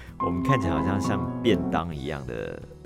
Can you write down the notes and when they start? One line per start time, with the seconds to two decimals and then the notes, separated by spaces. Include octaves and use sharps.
0.20 C3 C6
0.49 C6
0.62 E3 G#3 C4
0.77 B5
1.04 B2 C#6
1.46 F#3 A3 C4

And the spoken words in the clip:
我们看起来好像像便当一样的，